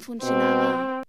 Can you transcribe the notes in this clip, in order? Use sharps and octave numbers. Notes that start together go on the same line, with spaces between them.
B2 C4